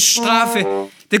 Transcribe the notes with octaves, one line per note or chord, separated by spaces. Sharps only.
A#3
G2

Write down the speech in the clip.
Strafe. Der